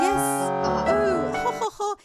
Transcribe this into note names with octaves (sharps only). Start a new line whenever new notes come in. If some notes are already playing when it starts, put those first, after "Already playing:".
Already playing: C#4 G5
C#3
F#3
D2
E2 E5
D3
G3 F#5